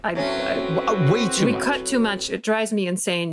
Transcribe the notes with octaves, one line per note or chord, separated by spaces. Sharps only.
A2 F#3 C4 C#4 F#4 B4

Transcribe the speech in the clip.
I, uh, Way too much. we much. cut too much. It drives me insane.